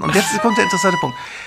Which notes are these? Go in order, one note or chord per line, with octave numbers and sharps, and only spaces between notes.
C#6
G5
A5
D#5
B5